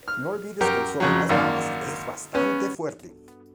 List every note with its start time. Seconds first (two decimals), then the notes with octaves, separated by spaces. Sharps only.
0.08 F6
0.61 F#2 G4 A#4 G5
1.00 F2 C#3 F#3
1.29 G#1 F#2 A#3 D5 F5
2.34 B3 C#4